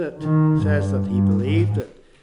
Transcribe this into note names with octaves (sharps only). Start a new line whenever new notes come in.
D#3
G2
G2
G#2